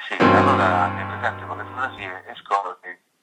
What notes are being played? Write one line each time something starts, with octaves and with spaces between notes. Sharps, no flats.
G2 B2 E3 A#3 C4 C#4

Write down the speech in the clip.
Sì, allora mi presento con le fotografie e scopro che